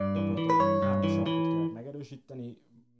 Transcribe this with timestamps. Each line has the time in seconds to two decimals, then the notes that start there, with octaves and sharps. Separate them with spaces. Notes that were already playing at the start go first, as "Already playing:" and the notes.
Already playing: G2 D5
0.16 E3
0.37 E3
0.50 B4
0.60 G2 C#5
0.82 G2
1.04 E3
1.26 E3